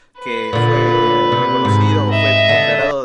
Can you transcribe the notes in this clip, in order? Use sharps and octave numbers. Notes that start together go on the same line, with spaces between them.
B4
A#2 D3
C3
G#2
D#5 E5
D3